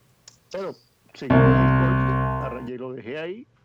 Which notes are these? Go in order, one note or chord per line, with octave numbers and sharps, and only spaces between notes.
C2